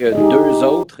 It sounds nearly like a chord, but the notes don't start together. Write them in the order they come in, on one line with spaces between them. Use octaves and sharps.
D#5 G#4 D#4 G4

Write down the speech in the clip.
euh, deux autres.